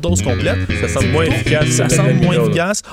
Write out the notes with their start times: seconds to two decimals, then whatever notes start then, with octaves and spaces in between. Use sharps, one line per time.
0.08 F#2
0.18 G#2
0.28 F#2
0.39 G#2
0.48 F#2
0.69 E2 G#2
1.00 F#2 A#2
1.30 G#2 B2
1.46 A#2 C#3
1.61 B2 D#3
1.91 C#3 E3
2.22 D#3 F#3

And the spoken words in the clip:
dose complète, Ça semble moins plutôt- efficace que Ça la semble moins efficace.